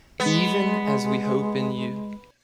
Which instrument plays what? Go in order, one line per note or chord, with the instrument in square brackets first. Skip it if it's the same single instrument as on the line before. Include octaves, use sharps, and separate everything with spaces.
[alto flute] G#3 [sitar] B3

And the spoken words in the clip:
even as we hope in you.